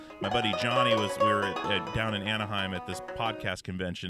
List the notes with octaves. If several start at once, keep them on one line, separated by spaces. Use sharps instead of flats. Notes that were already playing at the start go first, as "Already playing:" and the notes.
Already playing: D#4
G#3
B2 G#5
F#5
B2
D#5
B3
D#5
C#4 C#5
F#3 C#5
B4
C#4
C#5
F#3
B3 B4
E3 G#4
A4
E3
B4
D#4
F#3
B2
D#4
B3
B3
F#3
F#3
D#4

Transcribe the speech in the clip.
my buddy Johnny was we were at, at, down in Anaheim at this podcast convention,